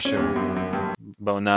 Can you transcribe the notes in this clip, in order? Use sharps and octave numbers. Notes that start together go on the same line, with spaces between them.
C#4
E2
F#2
F#2
G2